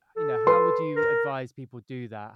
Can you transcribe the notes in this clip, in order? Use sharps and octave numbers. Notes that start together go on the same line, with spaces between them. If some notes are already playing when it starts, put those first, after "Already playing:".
A4
B4 C6
A#4